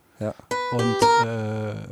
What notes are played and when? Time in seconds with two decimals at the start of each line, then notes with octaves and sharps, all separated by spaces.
0.51 B4
0.79 G4
1.02 A#4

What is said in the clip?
Ja. Und äh,